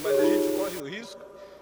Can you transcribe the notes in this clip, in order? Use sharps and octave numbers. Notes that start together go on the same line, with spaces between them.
D#4 F4 G4 G#4 C#5